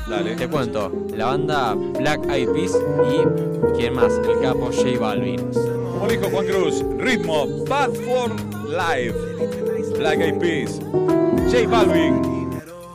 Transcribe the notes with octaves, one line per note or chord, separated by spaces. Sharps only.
F4
F3 E4
F2 G#4
G#3 G4
G4
C#3 F#4
G3 F4
D#4
F#2
F4
A4
F#2 A#4
B4
D3
B4
A#4
E3 A4
E2 A#4
A3 B4
A#4
C#3
A3 B4
B2
B2 A#4
F#3
A#4
F#3 A4
G4
F#2 G#4
A3 G#4
A#4
D3
A#4
B4
G#3 A#4
G#2
G#2 A4
B4
F3
A#4
G#3 B4
A4
A#4
G2
A4
G4
G2 G#4
D#3
D#3 F#4
E4
F4
F2
F#4
F2 F4
E4
D#4
E4
C3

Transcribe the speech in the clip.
Dale. Te cuento. La banda Black Eyed Peas y. ¿Quién más? El capo J Balvin. Como dijo Juan Cruz, ritmo Bad for Life, Black Eyed Peas, J Balvin